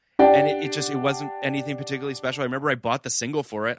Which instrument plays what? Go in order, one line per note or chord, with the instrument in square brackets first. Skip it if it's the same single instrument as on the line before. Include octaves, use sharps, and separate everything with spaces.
[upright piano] D4 G4 D5 F#5 G5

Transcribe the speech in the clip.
And it, it just it wasn't anything particularly special. I remember I bought the single for it.